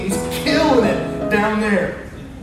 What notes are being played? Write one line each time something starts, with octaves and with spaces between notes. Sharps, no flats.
E2 B4
C#3 G#3 D#5
E2 E5
C#3 G#3 D#5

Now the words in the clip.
He's killing it down there.